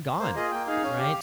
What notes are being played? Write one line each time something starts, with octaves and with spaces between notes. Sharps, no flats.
A#3 C5
F4 G#4 D#5
A#3 G5
D#4 G#4 F5
C#4
G4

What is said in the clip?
gone, right?